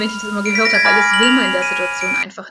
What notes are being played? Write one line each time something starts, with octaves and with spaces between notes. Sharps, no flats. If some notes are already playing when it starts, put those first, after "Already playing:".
Already playing: B5 F6 F7
D7
B6
A#6
G#6
G#5 B5 D6 F6 A#6
F#7
F7
D#7
D7